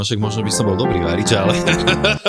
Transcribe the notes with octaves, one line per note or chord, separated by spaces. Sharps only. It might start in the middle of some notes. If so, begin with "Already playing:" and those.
F2 G4
A4
F2
C5
F3
A4
F3 G4
F2
F2
F3
D2
D3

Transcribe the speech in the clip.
však možno by som bol dobrý varič, ale